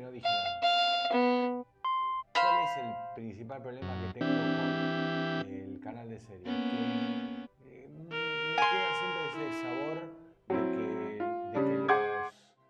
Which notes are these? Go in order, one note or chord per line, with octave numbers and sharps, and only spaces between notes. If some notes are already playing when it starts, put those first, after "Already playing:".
F5
F5
B3
C6
C5 F5 B5
F#2
E3 C4 D4 G4
A#3 B3 C#4
A#4
G#5 C6
E4
F#3 C4 E4
F4
C#3 G3 D4
G#4 F#5 C6 D6 G6 G#6